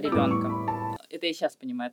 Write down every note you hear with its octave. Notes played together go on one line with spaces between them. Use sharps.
E6
A2 E3 G3 B3 E4 D6
C#6
B5
A5